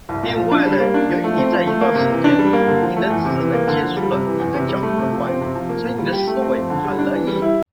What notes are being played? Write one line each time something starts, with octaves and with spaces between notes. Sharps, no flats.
C2
A#2
F3
D4
G3
A#3
D4
F3
A3
C4
F3
A3
A#3
C3
E3
D4
G3
A#3
D3
F3
A3
E2
C3
E3
A#3
D3
F3
G3
C3
E3
E2
C3
G3
A3
C3
F3
C4
C3
F3
A#3
A#2
G3
G4
A3
C4
F2
D3
G3
D4
E3
G3
E4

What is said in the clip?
另外呢，由于你在一段时间，你能只能接触了一个角度的观念，所以你的思维很容易